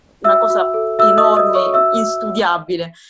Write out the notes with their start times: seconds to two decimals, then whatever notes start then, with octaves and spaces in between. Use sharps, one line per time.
0.24 F#4 E5 E6
0.50 F#4
0.74 A4
0.99 F#4 E5 E6
1.18 D#5 D#6
1.24 F#4
1.36 D#5 D#6
1.49 F#4
1.55 C#5 C#6
1.74 F#4 E5 E6
1.99 F#4
2.23 F#4